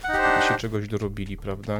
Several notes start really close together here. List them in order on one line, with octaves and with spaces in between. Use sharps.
F#5 D#4 G4 C5 D4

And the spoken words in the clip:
się czegoś dorobili, prawda?